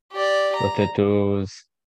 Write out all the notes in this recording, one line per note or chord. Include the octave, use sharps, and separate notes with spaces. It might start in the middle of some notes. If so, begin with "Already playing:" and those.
G4 D5
A#5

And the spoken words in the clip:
peut-être,